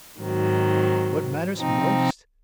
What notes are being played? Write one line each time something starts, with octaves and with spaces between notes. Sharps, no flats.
G#2 D#3 F#3 C4
C3 F3 C4 D#4